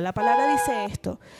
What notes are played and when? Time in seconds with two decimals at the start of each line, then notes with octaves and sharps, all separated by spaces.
0.19 B4 G#5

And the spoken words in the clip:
La palabra dice esto.